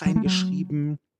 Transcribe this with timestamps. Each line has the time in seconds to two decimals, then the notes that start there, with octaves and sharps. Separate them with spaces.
0.06 F#3
0.16 A3
0.26 F#3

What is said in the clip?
reingeschrieben,